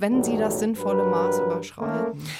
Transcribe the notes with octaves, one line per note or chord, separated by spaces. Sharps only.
B1 E2 A2 F#3 G3 A3
G2 F#3 A#4 B4
A3 A#3 C#4 A4 A#4